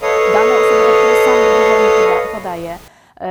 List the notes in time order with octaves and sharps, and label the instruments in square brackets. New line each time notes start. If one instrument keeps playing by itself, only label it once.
[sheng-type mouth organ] A4 B4 C#5 D#5 F5 D#6